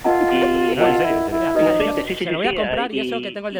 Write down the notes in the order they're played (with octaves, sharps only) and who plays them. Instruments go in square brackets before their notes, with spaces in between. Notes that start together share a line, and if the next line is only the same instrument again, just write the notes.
[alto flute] F4 [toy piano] A#4 D#5 F#5 A5
[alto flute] F4 [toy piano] A#4 D#5 F#5 A5
[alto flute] E4
E4
[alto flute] D#4 [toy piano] F#4 B4 D#5
[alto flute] D4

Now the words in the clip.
Y, No, en serio, en serio. Mira, fíjate, yo se- se lo voy a comprar y eso que tengo el de